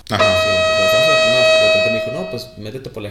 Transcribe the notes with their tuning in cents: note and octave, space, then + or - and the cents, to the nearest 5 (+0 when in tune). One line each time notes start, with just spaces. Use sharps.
D#5 +40